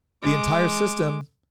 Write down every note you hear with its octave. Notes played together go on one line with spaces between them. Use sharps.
G#3 D6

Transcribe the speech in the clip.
the entire system